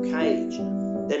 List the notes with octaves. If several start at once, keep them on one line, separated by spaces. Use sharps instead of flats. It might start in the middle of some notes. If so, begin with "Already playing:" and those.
Already playing: G3 B3
E4
G3
G3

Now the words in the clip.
cage that